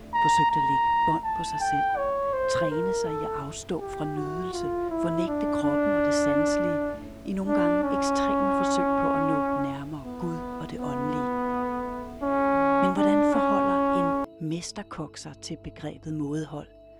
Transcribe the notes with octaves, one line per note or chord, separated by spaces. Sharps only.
A#5
A#5
A5
G5
C#5
C5
A#4
A4
G4
F#4
F4
E4
D4
D4
D4
C#4
B3
B3
C#4
D4
C#4